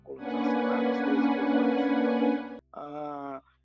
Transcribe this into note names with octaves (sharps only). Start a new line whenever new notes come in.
A#3 C#4 D4 B4 F#5 G#5